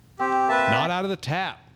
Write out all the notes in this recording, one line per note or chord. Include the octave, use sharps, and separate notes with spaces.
C4 G4
A#3 B4 E5 A5